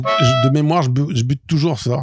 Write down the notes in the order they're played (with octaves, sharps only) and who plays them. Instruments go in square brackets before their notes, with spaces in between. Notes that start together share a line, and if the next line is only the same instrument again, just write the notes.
[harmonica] C#5 E5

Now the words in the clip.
je, de mémoire, je, bu- je bute toujours ça.